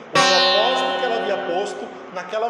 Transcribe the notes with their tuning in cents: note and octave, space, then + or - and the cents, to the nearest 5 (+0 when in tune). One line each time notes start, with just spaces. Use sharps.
F#3 +0 C4 +0